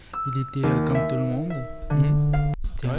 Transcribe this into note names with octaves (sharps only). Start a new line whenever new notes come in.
E6
D#2
E5
E5
D3
F5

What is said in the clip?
Il était euh, comme tout le monde. Hmm C'était Ouais.